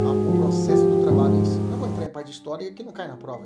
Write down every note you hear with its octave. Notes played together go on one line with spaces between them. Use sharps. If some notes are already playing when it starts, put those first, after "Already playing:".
Already playing: G#2 F#4 G#4
F3
F3 F4 G4
G#2